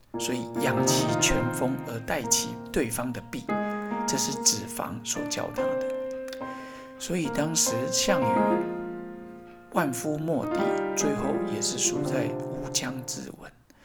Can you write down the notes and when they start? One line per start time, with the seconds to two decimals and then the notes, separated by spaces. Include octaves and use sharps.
0.14 A#2 A#3
0.55 A#2 A#3
0.66 C3 C4
0.77 C3 C4
0.87 D#3 D#4
0.98 D#3 D#4
1.08 F3 F4
1.19 F3 F4
1.29 C4 C5
1.39 C4 C5
2.24 A#3 A#4
3.49 G#3 G#4
3.91 A#3 A#4
4.32 A#3 A#4
5.15 D4 D5
5.58 C4 C5
6.41 C4 C5
7.25 A#3 A#4
7.66 C4 C5
8.08 C4 C5
8.22 A#3 A#4
8.36 G#3 G#4
8.50 F3 F4
9.75 F3 F4
10.43 D#4
10.51 F4
10.59 G3 G4
11.00 G#3 G#4
11.22 G3 G4
11.32 F3 F4
11.84 F3 F4
11.94 D3 D4
12.05 C3 C4
12.15 D3 D4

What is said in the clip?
所以养其拳锋而代其对方的臂。这是子房所教他的。所以当时项羽万夫莫敌，最后也是输在乌江自刎。